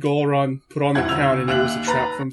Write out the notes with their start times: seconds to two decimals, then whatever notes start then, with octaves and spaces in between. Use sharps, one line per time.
0.95 E1 F2 G#2 E4 F#5 G#6
1.09 C#3 E6 G#6 F7
1.48 D#2 E5 F#6 F#7
1.87 B4 A#5 B5 A6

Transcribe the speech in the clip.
Gahlran put on the crown, and it was a trap from